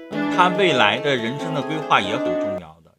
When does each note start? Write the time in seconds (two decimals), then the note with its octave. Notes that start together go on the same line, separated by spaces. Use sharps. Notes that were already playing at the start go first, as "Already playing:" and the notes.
Already playing: E4 B4
0.12 E3 D4
0.33 G#3
0.55 E3
0.76 A3
0.97 A3
1.18 A3
1.39 C4 C#4
1.62 G#4
1.72 D4
1.82 C5
2.04 D4 D#4
2.25 F#4